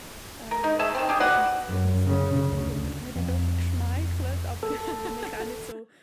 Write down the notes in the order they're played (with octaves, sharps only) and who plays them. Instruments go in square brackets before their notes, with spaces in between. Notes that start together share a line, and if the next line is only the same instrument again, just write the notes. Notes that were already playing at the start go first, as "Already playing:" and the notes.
[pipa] A#4
D#4
A3 G#4 E5 A5
D#3 A3 C4
G3 D4 G4 G#4
F#4 B4 D5 F#5
[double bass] F#2
C#3
D2
[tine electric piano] F2
A4